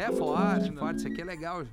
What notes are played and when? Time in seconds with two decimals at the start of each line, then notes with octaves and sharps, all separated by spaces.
0.08 C4 F4 G4 A4 B4 C5
0.35 F#3 G#3 C4 G#4 E5
0.82 A3 C#4 F4